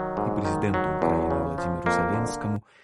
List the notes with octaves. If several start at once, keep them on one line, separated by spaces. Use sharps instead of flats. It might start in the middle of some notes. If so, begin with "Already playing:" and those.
Already playing: D#3 F#3
G#2
D#3
F#3
E2
C#3
F3
F2 A#3
D3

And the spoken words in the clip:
і прэзідэнту ўкраіны владимиру зяленскаму